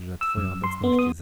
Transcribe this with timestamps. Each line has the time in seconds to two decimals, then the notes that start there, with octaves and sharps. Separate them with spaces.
0.21 E6
0.37 F#2
0.64 C6
0.84 B3
0.99 D#6